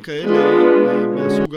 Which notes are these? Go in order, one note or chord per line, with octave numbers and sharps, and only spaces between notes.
G#3 B3 D4 F4 B4
D3 G#3 C#4 F#4 C#5